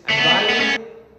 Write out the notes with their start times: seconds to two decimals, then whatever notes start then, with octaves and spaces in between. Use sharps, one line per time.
0.10 A3
0.17 B3
0.50 B3
0.60 C#4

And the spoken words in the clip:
and Ryan,